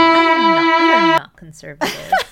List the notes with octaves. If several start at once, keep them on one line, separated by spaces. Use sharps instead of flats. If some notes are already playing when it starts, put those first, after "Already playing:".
Already playing: E4
E4